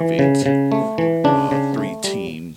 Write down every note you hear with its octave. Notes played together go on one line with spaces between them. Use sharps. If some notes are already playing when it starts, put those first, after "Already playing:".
Already playing: E3
C#3
C#3
A3
E3
C#3 D4
C#3
A3
G3